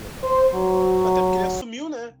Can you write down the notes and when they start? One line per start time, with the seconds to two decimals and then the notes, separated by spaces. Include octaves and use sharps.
0.23 C5
0.54 F#3